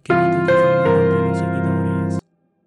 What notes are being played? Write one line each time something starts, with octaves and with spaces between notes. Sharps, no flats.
G2 E3 G3 C4 E4 F4
C5
G2 E3 G3 C4 E4 A#4
G2 E3 G3 C4 E4